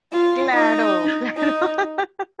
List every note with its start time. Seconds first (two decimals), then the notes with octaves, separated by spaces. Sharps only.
0.12 F4
0.53 D#4
1.37 D#4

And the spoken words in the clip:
Claro, claro.